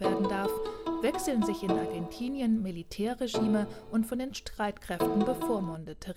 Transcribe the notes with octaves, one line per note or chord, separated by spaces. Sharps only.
A2 F#3 B3 D4 D5
B4
A4
G#4
E4
F#4
E4
A2 G#3 D4 F#4
C#2 B2 A3 A4
A2 E3 B3 E4
F#4
E4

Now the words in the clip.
werden darf, wechseln sich in Argentinien Militärregime und von den Streitkräften bevormundete